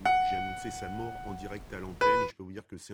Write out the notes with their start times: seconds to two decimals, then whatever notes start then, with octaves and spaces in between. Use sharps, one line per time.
0.05 F#5
2.01 B4